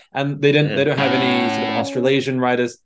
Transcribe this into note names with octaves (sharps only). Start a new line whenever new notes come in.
A2 C#4 F#5